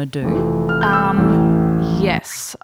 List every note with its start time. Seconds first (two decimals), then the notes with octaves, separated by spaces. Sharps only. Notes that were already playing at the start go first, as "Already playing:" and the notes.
0.22 F1 F2 E3
0.69 F6
0.81 G6
0.93 E6
1.05 E6
1.17 A1 A2 E3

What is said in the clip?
to do? Um Yes,